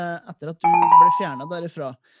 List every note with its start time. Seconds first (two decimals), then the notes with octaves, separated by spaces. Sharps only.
0.64 G#5
0.74 A5
0.82 A#5
0.92 B5